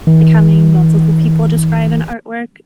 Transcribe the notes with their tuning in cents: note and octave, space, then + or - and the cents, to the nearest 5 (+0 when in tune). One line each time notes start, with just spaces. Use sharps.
E3 -45